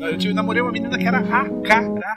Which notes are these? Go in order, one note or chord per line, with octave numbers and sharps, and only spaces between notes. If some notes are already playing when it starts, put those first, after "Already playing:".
Already playing: C#4
F#3
C#4
E4
C#4
F#3
G#3
D#4
B3
G#3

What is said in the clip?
Eu namorei uma menina que era a cara